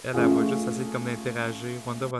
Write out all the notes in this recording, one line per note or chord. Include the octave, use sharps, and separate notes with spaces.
A3 C#4 F4 G#4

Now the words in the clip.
elle, elle va juste essayer comme d'interagir. Wanda va